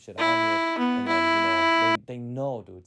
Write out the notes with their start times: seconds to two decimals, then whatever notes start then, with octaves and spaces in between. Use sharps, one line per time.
0.18 E4
0.78 B3
1.08 E4